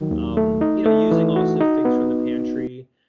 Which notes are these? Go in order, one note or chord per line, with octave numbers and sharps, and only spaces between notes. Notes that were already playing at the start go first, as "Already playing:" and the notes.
Already playing: D#3 F#3
D#2
A3
D#4
A3
E3
F#4
D#4
B3